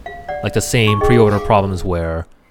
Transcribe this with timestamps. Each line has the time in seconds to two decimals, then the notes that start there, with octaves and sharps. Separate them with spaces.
0.06 F5
0.29 D5 F#5
0.87 D#4 C#6
1.01 G#4 D#5 G5
1.34 F5 D6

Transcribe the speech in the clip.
like the same pre-order problems where